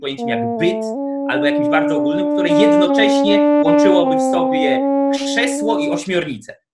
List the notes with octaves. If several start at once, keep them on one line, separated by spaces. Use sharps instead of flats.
A#3
A3
C#4
D4
D4
C#4
D4
D4
C4
C#4
C#4
D4